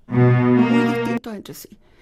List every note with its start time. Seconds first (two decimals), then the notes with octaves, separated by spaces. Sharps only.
0.12 B2
0.59 A#3